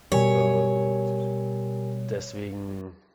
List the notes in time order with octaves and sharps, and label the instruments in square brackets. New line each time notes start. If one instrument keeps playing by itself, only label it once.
[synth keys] B2 G3 [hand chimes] G4 A#4 G#5 [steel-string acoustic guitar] C#5